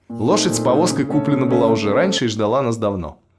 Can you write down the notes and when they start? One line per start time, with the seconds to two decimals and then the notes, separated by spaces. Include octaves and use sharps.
0.10 A#2
0.29 A3 C4 D#4 A4
0.49 A#2
0.69 A3 C4 D#4 A4
0.89 C#3
1.09 A3 C#4 A4 C#5
1.28 C#3
1.49 A3 C#4 A4 C#5
1.68 A3
1.88 C#4 A4 C5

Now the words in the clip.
Лошадь с повозкой куплена была уже раньше и ждала нас давно.